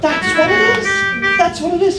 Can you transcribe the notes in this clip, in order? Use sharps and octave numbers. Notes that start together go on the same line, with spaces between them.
E4
F#4
E4
F#4
G4
G4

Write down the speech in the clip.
That's what it is. That's what it is.